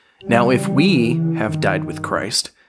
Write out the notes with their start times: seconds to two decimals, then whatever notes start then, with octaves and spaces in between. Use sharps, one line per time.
0.24 E2 C#3 G3
0.85 E3
1.45 G2 D#3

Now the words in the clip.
Now if we have died with Christ,